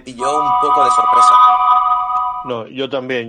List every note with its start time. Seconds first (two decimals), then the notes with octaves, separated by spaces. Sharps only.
0.19 F#5 B5 D6 D#6